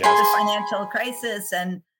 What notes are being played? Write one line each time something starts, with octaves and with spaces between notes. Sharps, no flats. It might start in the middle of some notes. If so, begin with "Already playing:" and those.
G#4 B5 C6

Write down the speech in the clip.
Yes. The financial crisis. And